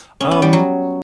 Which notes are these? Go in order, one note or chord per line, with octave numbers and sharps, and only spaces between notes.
C#4
B3
G3
F#3